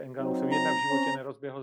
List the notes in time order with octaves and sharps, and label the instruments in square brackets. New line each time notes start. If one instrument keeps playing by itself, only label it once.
[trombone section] F#3 C4 D#4
[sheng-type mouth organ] A#5
[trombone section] C4 C#4